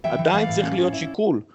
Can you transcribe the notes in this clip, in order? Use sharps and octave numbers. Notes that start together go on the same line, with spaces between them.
E3 E5 G5
E3
E3 D5 F5
A2
C#4
C#4
E4